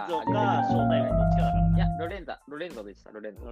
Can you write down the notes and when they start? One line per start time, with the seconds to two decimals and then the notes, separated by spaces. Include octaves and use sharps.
0.13 A5
0.27 A#2 F#3 A#3 C#4 A#5
0.38 A5
0.48 G#5
0.58 G5
0.69 A#2 F#3 A#3 C#4 F#5
0.79 F5
0.90 E5
1.00 D#5
1.10 G1 G2 E3 E5
1.21 F5
1.32 F5
1.42 F5
1.53 G1 G2 E3